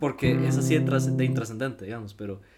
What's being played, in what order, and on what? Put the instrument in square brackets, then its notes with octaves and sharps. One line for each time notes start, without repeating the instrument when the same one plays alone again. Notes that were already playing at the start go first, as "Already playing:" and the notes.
[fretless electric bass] C3 E3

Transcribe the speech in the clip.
porque es así de, de intrascendente, digamos, pero